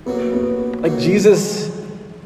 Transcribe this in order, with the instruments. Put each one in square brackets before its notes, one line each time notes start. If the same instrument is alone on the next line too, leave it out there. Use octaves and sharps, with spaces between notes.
[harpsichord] A2 F#3 A#3 [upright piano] B3
[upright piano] B3
[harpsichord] A2 F#3 A#3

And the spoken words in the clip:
Like Jesus